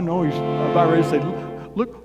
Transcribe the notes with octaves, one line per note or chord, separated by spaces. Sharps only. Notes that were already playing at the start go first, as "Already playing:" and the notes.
D3 A3 C4 F4